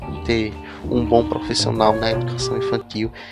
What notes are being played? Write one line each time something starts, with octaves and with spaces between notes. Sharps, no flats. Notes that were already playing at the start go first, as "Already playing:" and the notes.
D#2
D#2 D#4
A2
F#1 C#5
B2 F4
G4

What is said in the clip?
ter um bom profissional na educação infantil